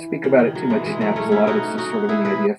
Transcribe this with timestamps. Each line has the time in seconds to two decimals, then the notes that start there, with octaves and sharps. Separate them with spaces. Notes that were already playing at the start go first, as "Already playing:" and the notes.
Already playing: E3
0.24 C#3
0.39 D#3
0.55 F#3
0.70 E3 G#3
0.86 E3 G#3
1.01 F#3 A3
1.16 A3 C#4
1.31 C#4 E4
1.47 D#4 F#4
1.78 D#4 F#4
2.09 E4 G#4
2.25 G#4 B4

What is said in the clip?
speak about it too much now because a lot of it's just sort of in the idea